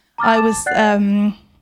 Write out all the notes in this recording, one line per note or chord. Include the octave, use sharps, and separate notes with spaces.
A#5 D6 F6 A6
A5 D6 A6 E7
D5 F#5 F#6 A6 C7